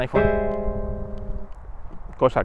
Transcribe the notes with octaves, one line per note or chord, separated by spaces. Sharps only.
G3 G#3 C5 E5